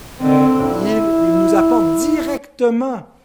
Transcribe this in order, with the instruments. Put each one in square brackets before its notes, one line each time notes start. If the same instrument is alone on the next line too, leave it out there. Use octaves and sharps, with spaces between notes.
[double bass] D3 C4
E4